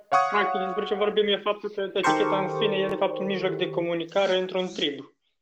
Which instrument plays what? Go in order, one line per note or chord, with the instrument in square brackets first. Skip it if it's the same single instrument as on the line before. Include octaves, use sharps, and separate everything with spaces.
[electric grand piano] C#5 F5 F#5 C#6 D#6 G#6
[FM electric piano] D#3 G4 A4 A#4 C5 C#6